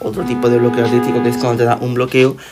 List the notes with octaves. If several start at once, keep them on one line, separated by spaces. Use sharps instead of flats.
B3 G#4